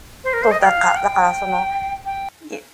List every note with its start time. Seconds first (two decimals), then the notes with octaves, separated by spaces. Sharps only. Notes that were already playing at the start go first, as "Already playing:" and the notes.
0.24 C5
0.33 A#4
0.42 C5
0.51 D#5
0.61 G5
0.65 F5
0.96 G5
2.06 G5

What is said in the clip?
とだかだからそのい